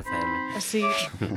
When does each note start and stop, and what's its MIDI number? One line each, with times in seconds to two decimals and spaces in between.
0.06 0.58 60
0.06 0.58 63
0.06 0.58 72
0.06 0.58 83
0.82 1.05 73
0.82 1.05 76
0.82 1.05 86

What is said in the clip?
FM. Sí.